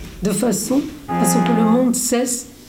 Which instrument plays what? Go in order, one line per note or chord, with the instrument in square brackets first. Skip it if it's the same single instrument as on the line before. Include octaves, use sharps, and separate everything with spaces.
[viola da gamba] F2 [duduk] F3 [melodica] G#4